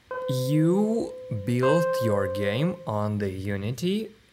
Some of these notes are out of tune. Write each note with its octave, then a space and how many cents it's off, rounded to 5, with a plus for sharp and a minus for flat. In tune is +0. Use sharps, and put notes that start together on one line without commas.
C5 -45
C5 +0